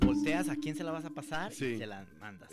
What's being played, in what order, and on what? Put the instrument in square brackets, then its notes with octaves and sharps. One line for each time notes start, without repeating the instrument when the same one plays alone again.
[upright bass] D4 D#4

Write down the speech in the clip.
Volteas a quién se la vas a pasar Sí. y se la mandas.